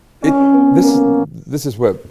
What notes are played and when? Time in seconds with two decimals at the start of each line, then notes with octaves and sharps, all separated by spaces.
0.22 C#4
0.53 B3
0.83 A#3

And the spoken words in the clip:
it, this, this is where,